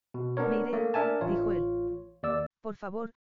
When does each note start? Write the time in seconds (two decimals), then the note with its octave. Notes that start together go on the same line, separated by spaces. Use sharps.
0.14 B2
0.37 B3 D4 A#4 C#5
0.73 A3 A#3
0.94 D4 A#4 E5 G#5 A5
1.21 A1 F4 C#5
2.23 D#2 D5 E6